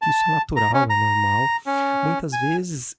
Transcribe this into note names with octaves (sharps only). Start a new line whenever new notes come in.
A5
A#5
C#4
A#5
C#4
G#5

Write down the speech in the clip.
que isso é natural, é normal. Muitas vezes